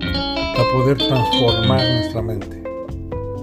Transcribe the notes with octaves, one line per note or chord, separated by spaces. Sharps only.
F2
C#4
E4
C5
D#4
A5
C4
F4
G2
D#4